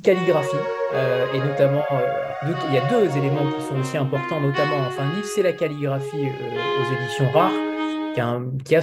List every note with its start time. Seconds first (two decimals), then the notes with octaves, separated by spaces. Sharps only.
0.10 F#4 A#4 C#5
0.91 G#4 C5 D#5
1.32 C#5 F5
1.73 C#5 F5
2.12 D#5 F#5
2.53 F#4 C#5 F5
2.93 F#4 A#4
3.34 D#4
3.74 C4
4.14 F4
4.54 F#4
4.95 G#4
5.75 G#4
6.55 F4
7.37 D#4
7.77 D#4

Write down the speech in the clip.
calligraphie et notamment, il y a deux éléments qui sont aussi importants, notamment en fin de livre, c'est la calligraphie aux éditions rares qui a,